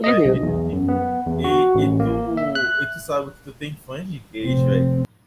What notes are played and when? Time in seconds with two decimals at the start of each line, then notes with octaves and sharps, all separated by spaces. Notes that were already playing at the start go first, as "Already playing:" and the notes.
0.04 D#5
0.25 B1
0.43 E2
0.72 F#2
0.88 B3
1.26 E2
1.44 F#4
1.75 A1
2.00 A#3
2.37 E5
2.55 F#6
4.42 F1 C4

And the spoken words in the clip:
Perdeu. E, e, e tu, e tu sabe que tu tem fãs de gays, velho.